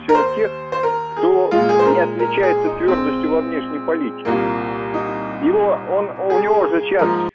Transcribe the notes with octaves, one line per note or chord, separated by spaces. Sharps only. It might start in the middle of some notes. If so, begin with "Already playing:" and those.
Already playing: D#2
A#4
C5
C5
A#4
G#4
A#2 G#3 F4
G#4
C5
A#4
A#4
G#4
D#4
C4
C2 A#2 A#3
D#4
G#4
G#2 F3 A#3 A#4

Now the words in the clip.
всего тех, кто не отличается твердостью во внешней политике. Его, он, у него же сейчас в